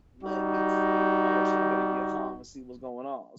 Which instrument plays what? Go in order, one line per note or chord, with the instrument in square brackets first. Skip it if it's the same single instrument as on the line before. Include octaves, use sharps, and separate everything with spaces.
[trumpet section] G3 D#4 F#4